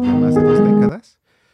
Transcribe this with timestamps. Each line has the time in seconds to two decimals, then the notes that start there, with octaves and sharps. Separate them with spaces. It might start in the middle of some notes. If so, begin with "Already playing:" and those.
Already playing: B3
0.13 D#3
0.36 G#4
0.58 G#3